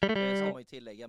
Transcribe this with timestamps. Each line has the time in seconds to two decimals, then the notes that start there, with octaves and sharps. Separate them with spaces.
0.03 G3
0.09 A3
0.16 G3